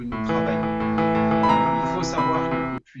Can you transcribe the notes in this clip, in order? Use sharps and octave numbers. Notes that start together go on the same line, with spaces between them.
A2
E3
A2
E3
A2
E3
A2
E3
B5
C3 A#5
E3
C3
E3
C3 B5
E3
C3